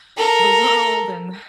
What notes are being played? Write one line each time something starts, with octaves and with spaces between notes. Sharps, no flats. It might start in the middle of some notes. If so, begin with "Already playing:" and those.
A4 A#4